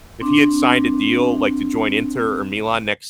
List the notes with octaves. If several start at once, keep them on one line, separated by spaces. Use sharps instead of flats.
C4 D4